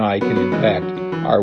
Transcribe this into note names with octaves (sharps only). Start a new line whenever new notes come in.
F#3 B3
F#3 B3
E3 G#3
F#3
F#3
F#3
E3